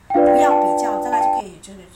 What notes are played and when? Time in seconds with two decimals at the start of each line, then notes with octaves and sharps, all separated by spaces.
0.10 G5
0.14 D4 F4 B4 D5 F5
0.27 G5
0.38 G5
0.51 A5
1.13 A5
1.21 G5